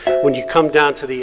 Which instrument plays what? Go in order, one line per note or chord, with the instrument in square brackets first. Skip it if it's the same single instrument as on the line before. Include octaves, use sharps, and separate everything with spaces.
[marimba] F#4 C5 [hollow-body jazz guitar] E5